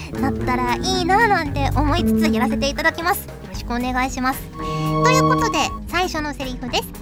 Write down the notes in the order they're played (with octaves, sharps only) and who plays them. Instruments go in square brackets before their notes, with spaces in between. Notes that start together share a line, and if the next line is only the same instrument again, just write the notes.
[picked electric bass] A2
A#2
F2
G1
A3
[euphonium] D#3 [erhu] C#6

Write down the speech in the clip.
なったらいいななんて思いつつやらせていただきます。くお願いします。ということで最初のセリフです。